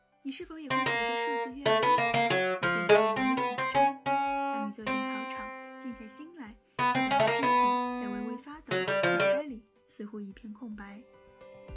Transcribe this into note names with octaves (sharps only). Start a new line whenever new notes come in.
C4
A#3
A3
B3
A#3
A#3
F#3
F3
G#3
A3
C4
B3
C4
C#4
C#4
C4
B3
C4
C#4
A3
A#3
B3
F#3
G3
F3
G3